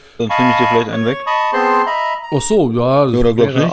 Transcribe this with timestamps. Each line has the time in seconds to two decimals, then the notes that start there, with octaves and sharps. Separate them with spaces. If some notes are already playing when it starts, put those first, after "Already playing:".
0.30 D#5 F5 G#5 A5 B5 C#6
0.92 C#5 C#6
1.27 D#5 A5 B5 C#6 D#6
1.53 B3 C4 G#4 C5 A5 C6
1.86 D#5 E5 A#5 B5
2.23 A#5